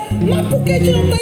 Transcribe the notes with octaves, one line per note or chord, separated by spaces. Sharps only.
G#2
F3
G#2
C#3
F2 F3
F3
F2 D#3 F#3